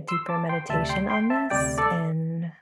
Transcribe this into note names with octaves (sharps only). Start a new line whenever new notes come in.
C6 E6
A5 D6
G5 C6
D2 C3 G3 E5 A5
G5 C6
G5 C6
E5 A5
D2 C3 G3 D5 G5
A4 D5